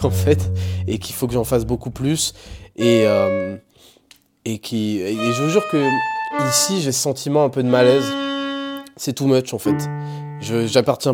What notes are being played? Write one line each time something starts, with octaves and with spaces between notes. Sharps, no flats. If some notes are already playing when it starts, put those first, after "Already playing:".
F#2 A#2
F2
C2 C3
D#1 B2
F#1 D#4
G2 D3
C#5
D#5
A5
D4
C#4
D3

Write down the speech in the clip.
en fait et qu'il faut que j'en fasse beaucoup plus. Et, et, qui, et je vous jure que ici, j'ai ce sentiment un peu de malaise. C'est too much en fait. Je n'appartiens